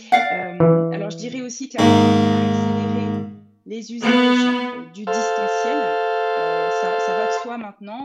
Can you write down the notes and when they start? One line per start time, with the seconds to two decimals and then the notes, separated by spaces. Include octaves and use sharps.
0.12 D5 F5 F#5
0.60 E3
1.79 G#2 D#3 A#3
4.02 B3
5.07 A4 C5 F5